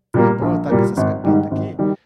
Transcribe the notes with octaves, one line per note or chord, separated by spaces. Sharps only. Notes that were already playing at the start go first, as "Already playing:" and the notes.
A#2 G3 A#3
A#1
A#2 G3 A#3
G#1
G#2 D#3 G3
G#1
D#3 G3